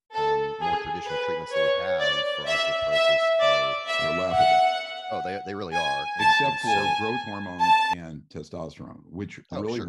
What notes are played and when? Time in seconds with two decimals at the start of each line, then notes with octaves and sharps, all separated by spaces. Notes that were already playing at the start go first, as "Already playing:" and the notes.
0.13 A4
0.60 G#4
1.06 B4
1.53 C#5
2.00 D5
2.46 E5
2.93 E5
3.40 D5
3.86 E5
4.33 F#5
5.73 G#5
6.19 A5
6.66 G#5
7.60 A5